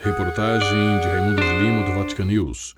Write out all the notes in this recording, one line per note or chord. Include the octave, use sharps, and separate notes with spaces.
G#4 F#5
D5
D4 C5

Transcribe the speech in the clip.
Reportagem de Raimundo de Lima, do Vatican News.